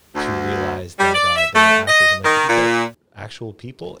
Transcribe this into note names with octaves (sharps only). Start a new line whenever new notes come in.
D2
G3
D5
E5
A3
D#5
D#3
A#2